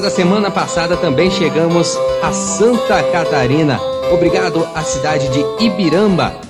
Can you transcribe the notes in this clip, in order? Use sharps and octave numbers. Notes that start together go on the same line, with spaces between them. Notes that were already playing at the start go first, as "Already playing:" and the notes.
Already playing: C3
G3 B4
E3
B4
C4
C3 B4
G3
A#4
E3
C4 A#4
C3
B4
G3
E3
C4 C#5
C5
C3
A3 B4
E3
C4
C3 C5
A3
E3
C4 B4
C3
A3
B2 C5
C#4
E2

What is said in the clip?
da semana passada também chegamos a Santa Catarina. Obrigado à cidade de Ibiramba,